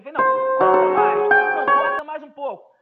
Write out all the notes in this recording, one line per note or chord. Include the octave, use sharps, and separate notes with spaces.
C5
F#3
A4
G#4
G5
C#5